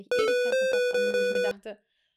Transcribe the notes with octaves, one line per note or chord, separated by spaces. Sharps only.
B4
A4
B4
C5
B4
B4
B4
B4